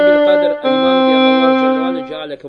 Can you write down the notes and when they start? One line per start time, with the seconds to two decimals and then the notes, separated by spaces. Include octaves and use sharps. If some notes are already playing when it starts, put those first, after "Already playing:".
Already playing: D4
0.65 C4